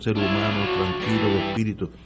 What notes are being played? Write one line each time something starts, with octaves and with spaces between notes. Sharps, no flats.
C#4 D4 E4 F4
F#4
G2 E3 G3 E4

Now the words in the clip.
ser humano, tranquilo, de espíritu.